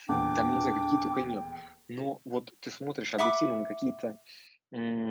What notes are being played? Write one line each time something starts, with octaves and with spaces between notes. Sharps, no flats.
D#1 E2 D4 G5 D6
E5 F#5 B5 D6